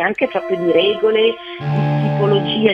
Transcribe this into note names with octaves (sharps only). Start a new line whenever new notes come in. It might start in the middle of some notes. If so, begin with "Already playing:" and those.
F4 E5
D2 D3 G5 G#5